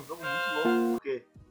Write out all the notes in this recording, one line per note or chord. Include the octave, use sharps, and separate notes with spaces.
C5 F5
A#3 F4 F#5